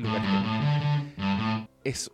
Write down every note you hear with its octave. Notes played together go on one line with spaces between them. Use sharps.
A2
G2
A2
D3
D3
G2
A2